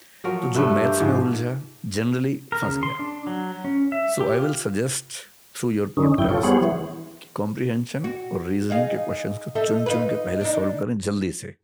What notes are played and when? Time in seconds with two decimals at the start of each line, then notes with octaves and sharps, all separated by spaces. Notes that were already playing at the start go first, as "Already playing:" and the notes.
0.24 F3 F#3 A#4
0.55 G2 A3 B4 E5
0.84 A#3 C5
1.00 G#2 F3
2.52 A#4
2.65 C#3
2.83 C6
2.99 D4
3.27 F#3
3.65 C#4
3.92 E5
4.21 G4
4.37 F4
5.97 D3 C#4 D#4
6.18 F#2 E4 G5
6.31 F4 A4 C#5
6.43 G3 B3 G#4 C5 C#5 F#5
6.61 E3
8.04 F#4
8.70 D#4 G#4 F5
9.55 D#4 A4 E5
9.86 D#4 F4 B4
10.41 D4 D#4